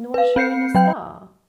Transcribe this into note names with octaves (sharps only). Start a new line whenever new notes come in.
B4 F5
C4 G6 C7 C#7
F#3 G5 G6